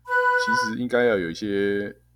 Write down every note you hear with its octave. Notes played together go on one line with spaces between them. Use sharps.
B4 B5 F#6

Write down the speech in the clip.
其实应该要有一些